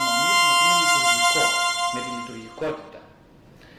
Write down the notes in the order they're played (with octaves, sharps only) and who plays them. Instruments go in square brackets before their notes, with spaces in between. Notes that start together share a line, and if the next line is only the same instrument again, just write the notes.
[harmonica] F5 C6